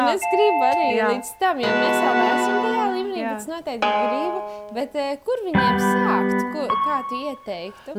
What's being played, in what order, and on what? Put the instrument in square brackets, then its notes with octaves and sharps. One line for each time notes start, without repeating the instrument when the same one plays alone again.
[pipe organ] F5 A5
[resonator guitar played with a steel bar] G#3 [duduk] B3 [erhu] F#4 [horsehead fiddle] B4 A5
[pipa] G#3
[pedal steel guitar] G3 B3 B5 G6
C#6